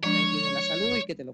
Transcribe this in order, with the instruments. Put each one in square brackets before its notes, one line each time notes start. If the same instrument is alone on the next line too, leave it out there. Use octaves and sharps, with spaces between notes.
[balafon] F3 G#3 D4 [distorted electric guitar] C#5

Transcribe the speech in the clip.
está incluido en la salud y que te lo